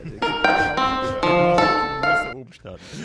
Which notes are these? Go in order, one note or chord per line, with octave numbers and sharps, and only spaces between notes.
A#4
G5
C4
F3
A4
F5